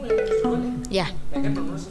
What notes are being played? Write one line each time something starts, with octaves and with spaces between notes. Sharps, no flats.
A4
B4
A4
B3
C#4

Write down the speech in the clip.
yang ngurus duluan ya? ya Megan belum lulus?